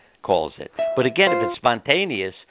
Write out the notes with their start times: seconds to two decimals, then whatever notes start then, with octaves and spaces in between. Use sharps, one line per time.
0.79 E5
1.27 F4 C5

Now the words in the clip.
calls it. But again, if it's spontaneous,